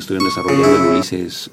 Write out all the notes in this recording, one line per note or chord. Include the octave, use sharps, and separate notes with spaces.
C#6
C#3
E4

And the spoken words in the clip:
estuvieron desarrollando el Ulises